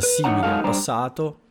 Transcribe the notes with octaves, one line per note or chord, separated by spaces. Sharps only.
B4
E3 D4 D#4 C#5 F#5 A#5
F#3 G#3 D#4 F#4 A4 F5
G3 D4 C5 D5 A#5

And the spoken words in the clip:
simile al passato,